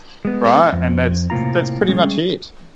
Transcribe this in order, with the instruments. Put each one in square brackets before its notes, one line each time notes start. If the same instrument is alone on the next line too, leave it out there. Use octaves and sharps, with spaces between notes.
[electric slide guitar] G#3 B3
F2
A2 C3 A#3 F4 A#5
G3 G#3 C#4